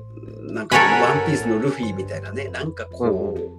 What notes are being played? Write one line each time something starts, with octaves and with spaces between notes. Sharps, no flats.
A4 A#4 C#5 F#5 G#5 B5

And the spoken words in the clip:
う、なんかワンピースのルフィみたいなね、なんかこ